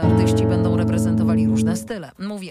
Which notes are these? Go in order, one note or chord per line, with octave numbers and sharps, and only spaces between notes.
F2 A2 A3 C#4 D#4